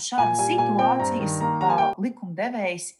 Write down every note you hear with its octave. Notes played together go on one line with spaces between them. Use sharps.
A#2 G#5
G3 G#5
A#2 G#5
C4 G5
G2 A#5
D#3
A#3 A#5
G3 A#5
G#5
G5